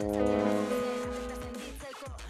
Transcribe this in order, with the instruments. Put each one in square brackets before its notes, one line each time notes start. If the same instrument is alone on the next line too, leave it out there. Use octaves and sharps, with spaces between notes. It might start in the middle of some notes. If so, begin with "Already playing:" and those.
Already playing: [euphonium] G#2
[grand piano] B3
A3
G#3
B3